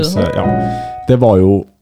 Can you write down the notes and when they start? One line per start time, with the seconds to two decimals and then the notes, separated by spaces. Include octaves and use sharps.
0.16 B4 D#5
0.43 A#1 G#2 F#3 C#4 D#5 F#5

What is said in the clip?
og sånn. ja. Det var jo